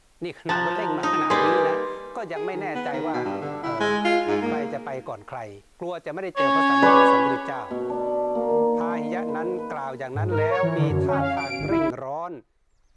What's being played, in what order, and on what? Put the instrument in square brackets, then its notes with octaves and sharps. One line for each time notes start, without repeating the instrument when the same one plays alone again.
[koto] F3 [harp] A5 A#5 F#6
[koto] D#4
[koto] G3 A#3 [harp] B4 G#5 C6
[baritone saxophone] G#4
D#3
B3
D#3
B2
G2
D3
E4
G#3
F4
G#2
A#3
[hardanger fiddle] C#4 [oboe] C#5
[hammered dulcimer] B4 [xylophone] D5 G#5 D6
[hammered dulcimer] B2
D4
A#3
D#3
C6
B4
B4
[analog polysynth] G#2
A#4
C#5
E3
D3
F#2
C#4
F5
D7
G1
E4